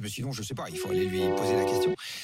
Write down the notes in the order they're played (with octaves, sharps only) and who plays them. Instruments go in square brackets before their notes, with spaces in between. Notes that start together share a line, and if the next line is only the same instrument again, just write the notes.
[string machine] F#4
[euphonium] G2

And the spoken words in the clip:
Mais sinon, je sais pas. Il faut aller lui poser la question.